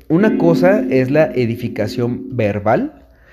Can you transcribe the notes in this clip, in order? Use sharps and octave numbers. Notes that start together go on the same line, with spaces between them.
G#3 A3 C4 D4 F4 F#4